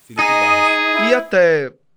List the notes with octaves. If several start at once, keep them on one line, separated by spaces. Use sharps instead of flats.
D#4 G#4 D#5 G#5 D#6
E4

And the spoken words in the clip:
Felipe Barros. E até